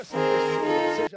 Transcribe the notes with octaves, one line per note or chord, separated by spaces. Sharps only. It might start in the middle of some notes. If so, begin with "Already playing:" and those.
D#3 C4 G#4 A#4 C5
D#4 F4 A4